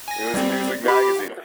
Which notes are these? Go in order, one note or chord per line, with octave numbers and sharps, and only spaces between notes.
G#5 A#6
G3 C4
G4 B5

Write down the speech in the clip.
It was in Newsweek magazine.